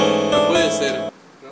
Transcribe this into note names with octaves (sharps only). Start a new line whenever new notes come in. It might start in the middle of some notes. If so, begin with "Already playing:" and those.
Already playing: G#2 E3 A3 C#4
D4
E4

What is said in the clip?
No puede ser